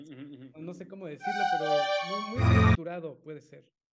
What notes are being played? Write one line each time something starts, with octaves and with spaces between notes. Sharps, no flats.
F#5 G5
D5 G5
C#6
F2 A2 D6 D#6 A#6